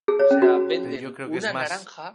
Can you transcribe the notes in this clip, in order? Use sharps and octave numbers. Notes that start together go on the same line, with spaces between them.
G#4
C#5
C#4
F#4